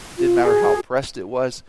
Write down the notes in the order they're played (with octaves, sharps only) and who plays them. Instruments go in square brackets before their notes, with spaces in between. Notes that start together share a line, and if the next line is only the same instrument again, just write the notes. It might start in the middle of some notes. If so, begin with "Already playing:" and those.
[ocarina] F4
[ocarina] F#4 [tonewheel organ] G#4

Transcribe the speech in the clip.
didn't matter how pressed it was.